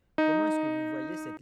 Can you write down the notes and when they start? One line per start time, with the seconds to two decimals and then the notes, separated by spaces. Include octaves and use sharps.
0.18 D#4